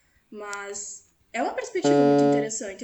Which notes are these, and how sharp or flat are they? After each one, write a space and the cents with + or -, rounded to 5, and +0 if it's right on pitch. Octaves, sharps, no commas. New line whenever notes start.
D3 -45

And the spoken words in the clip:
Mas é uma perspectiva muito interessante.